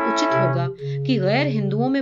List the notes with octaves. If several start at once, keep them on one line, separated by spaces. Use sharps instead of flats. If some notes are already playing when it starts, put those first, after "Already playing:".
Already playing: A3 C#4 E4
C3
C#3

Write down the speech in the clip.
اچت ہوگا کہ غیر ہندوؤں میں